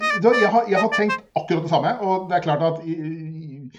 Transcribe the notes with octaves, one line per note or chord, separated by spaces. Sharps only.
D#5
D5
D5
D#5
D5
C5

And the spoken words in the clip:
jeg, har, jeg har tenkt akkurat det samme. Og det er klart at